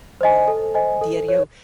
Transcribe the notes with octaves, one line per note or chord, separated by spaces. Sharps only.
C5 D#5 G#5
A4
C5 D#5 G#5
A4
C#5